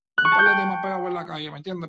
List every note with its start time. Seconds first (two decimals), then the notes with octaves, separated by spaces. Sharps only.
0.18 F#6
0.25 C#6
0.32 A5
0.39 G6
0.46 G5